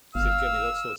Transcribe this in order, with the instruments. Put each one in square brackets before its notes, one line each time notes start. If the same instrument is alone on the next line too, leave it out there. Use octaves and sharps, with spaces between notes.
[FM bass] G1 [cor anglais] F5 [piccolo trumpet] E6